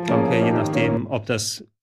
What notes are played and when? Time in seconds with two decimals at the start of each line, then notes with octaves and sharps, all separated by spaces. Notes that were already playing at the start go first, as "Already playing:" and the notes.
Already playing: F3
0.08 A#3 C#4 G#4
0.25 F3
0.41 A#3 D#4 G4
0.57 D#3
0.73 A#3 C#4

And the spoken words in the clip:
Okay, je nachdem, ob das